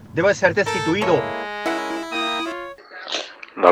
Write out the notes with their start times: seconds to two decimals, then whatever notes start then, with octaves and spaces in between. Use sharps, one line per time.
0.66 A4 A#4 G6
1.02 G#3 A#3 E4 A4 C#5
1.66 C#4 E4 A#4 E5 F#5
2.12 A#3 G5 A#5 D#6
2.47 F4 C#5